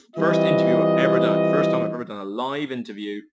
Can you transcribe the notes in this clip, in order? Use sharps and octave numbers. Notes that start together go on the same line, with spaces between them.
E3 G3 C4 F4 D#5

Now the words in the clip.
first interview I've ever done. First time I've ever done a live interview.